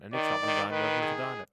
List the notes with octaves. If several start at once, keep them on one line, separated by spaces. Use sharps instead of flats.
D#3 D5
D#3
D#3 B4
G#4